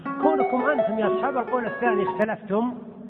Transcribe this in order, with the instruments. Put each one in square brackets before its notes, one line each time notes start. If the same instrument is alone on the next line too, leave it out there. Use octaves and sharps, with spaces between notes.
[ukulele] C#4
G4
F#5
A4
E5
F#4
A#4
A4
C#5
F#4
A#5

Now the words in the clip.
كونكم أنتم يا أصحاب القول الثاني اختلفتم